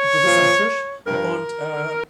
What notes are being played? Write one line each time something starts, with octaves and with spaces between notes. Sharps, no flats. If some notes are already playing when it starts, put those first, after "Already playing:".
Already playing: C#5
A#2 F3
G2 F3 A#4